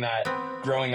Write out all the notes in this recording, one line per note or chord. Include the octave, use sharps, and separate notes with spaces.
B3 C4